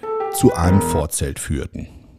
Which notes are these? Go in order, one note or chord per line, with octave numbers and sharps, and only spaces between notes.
A4
G4
B4
E1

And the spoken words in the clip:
zu einem Vorzelt führten.